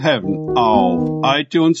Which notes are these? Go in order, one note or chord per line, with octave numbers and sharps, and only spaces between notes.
D#3
F#4
B3
D#3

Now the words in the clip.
Heaven auf iTunes,